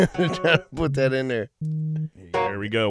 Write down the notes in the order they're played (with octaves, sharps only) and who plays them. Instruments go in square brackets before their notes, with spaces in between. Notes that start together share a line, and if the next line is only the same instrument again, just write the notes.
[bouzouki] F#3
[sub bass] C#3
D#3
[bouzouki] F#3 A#3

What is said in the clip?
Trying to put that in there. There we go.